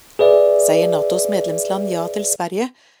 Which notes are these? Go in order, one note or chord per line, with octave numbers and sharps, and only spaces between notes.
G#4 B4 D5 E5